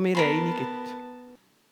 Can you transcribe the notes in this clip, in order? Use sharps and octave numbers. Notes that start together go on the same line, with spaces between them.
B3 A#4 A5 B5 C6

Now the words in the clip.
mir reinigt.